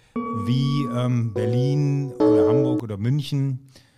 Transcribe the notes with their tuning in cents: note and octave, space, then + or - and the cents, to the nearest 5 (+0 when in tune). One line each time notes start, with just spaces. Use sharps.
A#3 +40 A4 +10 C#6 +40
F#4 -5 B4 +0
D#4 -5 A4 -25 C#5 +25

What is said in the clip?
wie ähm, Berlin oder Hamburg oder München,